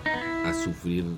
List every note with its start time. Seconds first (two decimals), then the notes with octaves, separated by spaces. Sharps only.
0.06 D#4
0.14 B3
0.21 E4